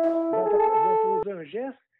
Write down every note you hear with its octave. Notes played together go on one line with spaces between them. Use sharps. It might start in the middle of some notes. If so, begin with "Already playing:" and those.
Already playing: E4
A4
G#4
A4